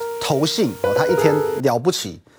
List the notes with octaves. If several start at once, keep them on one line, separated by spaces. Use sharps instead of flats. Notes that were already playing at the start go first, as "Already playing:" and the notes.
Already playing: A#4
B4
B4
A#4
G#4
A4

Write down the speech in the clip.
投信哦，它一天了不起